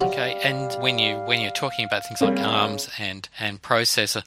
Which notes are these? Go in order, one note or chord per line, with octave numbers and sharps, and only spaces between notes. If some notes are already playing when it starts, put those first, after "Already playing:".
C3 F#3 G3 F#4 F5
C#3 G3 A#3 C4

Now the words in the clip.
Okay, and when you when you're talking about things like ARMS and and processor, what